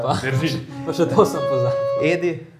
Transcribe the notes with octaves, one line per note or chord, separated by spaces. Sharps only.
C4
C#4
C#5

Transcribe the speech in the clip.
pa, pa še to sem pozabil. Edi,